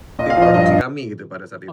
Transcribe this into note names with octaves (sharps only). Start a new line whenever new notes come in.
A#2 D#5
F5
F3
D#5
G2 D#5